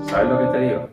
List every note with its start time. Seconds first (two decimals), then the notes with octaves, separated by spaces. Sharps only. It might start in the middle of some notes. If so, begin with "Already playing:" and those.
Already playing: D#3 G3 D4
0.14 C5
0.28 D5
0.34 C5
0.54 B2 D5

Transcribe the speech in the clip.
¿Sabes lo que te digo?